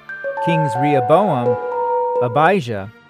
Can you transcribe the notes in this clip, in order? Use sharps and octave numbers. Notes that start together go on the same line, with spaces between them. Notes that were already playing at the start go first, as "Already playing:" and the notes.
G6
C#5
A5
F#5
B4
G#5
B4
A#5
B4